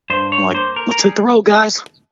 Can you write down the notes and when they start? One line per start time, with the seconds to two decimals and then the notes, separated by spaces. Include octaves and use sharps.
0.10 G2 C5
0.32 C#5
0.54 A#3 C5
0.76 A#4
0.91 A#4
0.99 G3 G#4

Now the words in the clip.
I'm like, let's hit the road, guys.